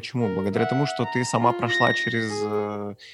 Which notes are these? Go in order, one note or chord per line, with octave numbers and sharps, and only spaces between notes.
A#4
E5 F#5
A#5
F4
A#6
G#4